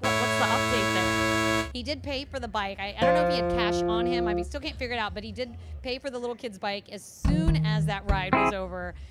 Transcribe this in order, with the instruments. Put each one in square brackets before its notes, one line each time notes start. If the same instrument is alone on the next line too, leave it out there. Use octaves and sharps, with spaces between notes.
[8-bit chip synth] A2 E4 C#5
[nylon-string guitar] F3 F4
[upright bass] D#3 F3
D#3
D3
[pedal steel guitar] C4 E4 G#4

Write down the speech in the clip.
What what's the update there? He did pay for the bike. I, I don't know if he had cash on him. I still can't figure it out, but he did pay for the little kid's bike as soon as that ride was over.